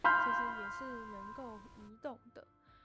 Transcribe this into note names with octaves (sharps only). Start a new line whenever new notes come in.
B5 C6 F6 G6